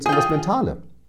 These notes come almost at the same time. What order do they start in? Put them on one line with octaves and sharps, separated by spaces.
G#4 G5 F4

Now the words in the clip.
es um das Mentale.